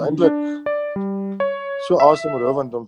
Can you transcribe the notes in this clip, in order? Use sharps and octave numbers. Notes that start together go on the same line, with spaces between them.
D4
D5
G3
C#5
E5